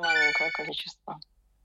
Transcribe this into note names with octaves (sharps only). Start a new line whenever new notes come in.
F#6
D7
A6
C#7